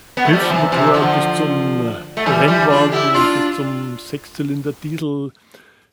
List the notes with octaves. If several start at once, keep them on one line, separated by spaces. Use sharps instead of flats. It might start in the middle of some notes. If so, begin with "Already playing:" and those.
B3
A3
G3
F3
C3 E3
C3 E3
D3 F3
A3
E3 G3
E3 G3
D4 F4
E4 G4
D4 F4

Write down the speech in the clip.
Hilfsmotor bis zum äh, Rennwagen und bis zum Sechszylinder Diesel